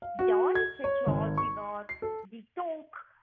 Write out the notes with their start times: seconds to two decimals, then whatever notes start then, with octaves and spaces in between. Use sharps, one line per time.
0.02 F5
0.19 F#4
0.55 G#6
0.84 C#5
1.07 G#1
1.38 C#6
1.89 C7
2.02 A4